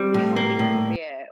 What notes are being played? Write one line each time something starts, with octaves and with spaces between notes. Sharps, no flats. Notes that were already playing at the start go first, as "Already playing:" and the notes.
Already playing: G3 C4
A2
A#3
A2